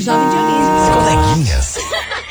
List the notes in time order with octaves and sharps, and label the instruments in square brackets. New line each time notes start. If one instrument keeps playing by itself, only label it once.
[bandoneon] D#3 D#4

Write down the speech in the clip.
Jovem Dionísio por aí. Coleguinhas.